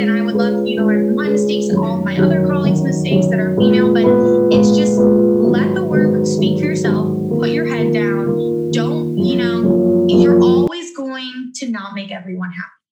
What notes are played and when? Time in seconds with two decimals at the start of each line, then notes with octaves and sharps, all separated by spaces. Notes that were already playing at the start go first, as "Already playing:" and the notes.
Already playing: G#3 C#4 F4 G#4 B4
0.31 G#3 C#4 F4 G#4 B4
0.77 G#3 C#4 F4 G#4 B4
1.24 G#3 C#4 F4 G#4 B4
1.71 F#2 D#3 F#3 C#4 F#4
2.17 F#2 D#3 F#3 C#4 F#4
2.64 F#2 D#3 F#3 C#4 F#4
3.11 F#2 D#3 F#3 C#4 F#4
3.57 A#2 G#3 B3 F4 B4
4.04 A#2 G#3 B3 F4 B4
4.51 A#2 G#3 B3 F4 B4
4.97 A#2 G#3 B3 F4 B4
5.44 G#2 D#3 F#3 B3 F#4
5.91 G#2 D#3 F#3 B3 F#4
6.37 G#2 D#3 F#3 B3 F#4
6.84 G#2 D#3 F#3 B3 F#4
7.31 D#3 A#3 F4 A#4
7.77 D#3 A#3 F4 A#4
8.24 D#3 A#3 F4 A#4
8.71 D#3 A#3 F4 A#4
9.17 F#2 F3 A#3 C#4 F4
9.63 F#2 F3 A#3 C#4 F4
10.11 F#2 F3 A#3 C#4 F4